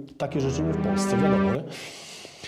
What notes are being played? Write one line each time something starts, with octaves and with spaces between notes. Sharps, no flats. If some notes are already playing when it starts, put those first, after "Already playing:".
E2
G3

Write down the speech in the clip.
takie rzeczy nie w Polsce, wiadomo, nie?